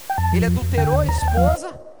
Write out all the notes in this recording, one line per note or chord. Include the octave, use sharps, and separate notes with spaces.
G5
F2 A5
F3
F2
F2
D3 G5
D#2
D#2 A#5
D#2 A5
G5
F3 F5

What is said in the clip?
Ele adulterou a esposa